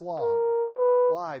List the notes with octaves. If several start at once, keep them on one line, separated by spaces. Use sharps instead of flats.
A#4
B4